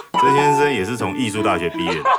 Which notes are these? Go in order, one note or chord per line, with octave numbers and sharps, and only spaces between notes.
B5
F#4
A5
A4
D4
E4
E4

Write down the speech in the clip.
曾先生也是从艺术大学毕业。